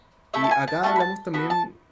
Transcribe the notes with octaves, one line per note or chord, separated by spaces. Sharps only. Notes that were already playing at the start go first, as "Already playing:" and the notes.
A3 E4 A4 E5
A5
G#5
A5
A3 D#4 F#4 A5
B5
A5
B3 F#4 A4 B5
A5